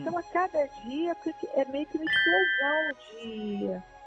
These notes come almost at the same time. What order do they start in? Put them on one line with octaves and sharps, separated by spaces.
A6 B6 G7 G6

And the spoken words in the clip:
Então, a cada dia é meio que uma explosão de,